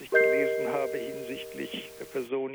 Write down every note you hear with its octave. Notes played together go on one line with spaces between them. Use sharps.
G4 A#4 D#5 G6 C7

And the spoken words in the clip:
ich gelesen habe hinsichtlich der Person